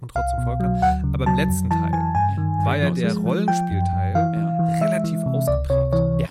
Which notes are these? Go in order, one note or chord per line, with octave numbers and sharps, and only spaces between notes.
C2 F5
B2
F#3
D2 F#5
C#3
F#3 A5
F2
E3 A5
E3 G#5
G2 G#5
D#3
G2
F3
G#3
F3
F3 G5
F#2
F#2
E3 F5
E3
E3
G#3 E5
E3
C3
C#2 D5
C3 C#5
E3 C#5